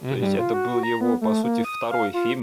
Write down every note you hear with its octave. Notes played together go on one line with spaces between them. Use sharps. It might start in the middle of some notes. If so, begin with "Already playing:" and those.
G3
F4
F#4
A#5
B3
A3
A#3
D#6
F5
F4